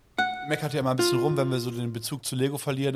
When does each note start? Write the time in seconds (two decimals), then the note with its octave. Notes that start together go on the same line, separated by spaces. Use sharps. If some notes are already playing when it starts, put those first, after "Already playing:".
0.18 F#5
0.99 F4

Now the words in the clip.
meckert ja immer ein bisschen rum, wenn wir so den Bezug zu Lego verlieren.